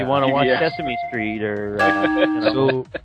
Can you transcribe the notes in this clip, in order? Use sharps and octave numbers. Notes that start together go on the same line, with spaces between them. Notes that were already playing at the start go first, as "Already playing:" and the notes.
F5
D#4 G5 D6 G#6